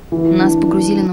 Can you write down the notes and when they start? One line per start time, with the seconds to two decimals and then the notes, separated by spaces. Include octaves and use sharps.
0.12 E3
0.40 D4
0.69 D4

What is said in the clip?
Нас погрузили на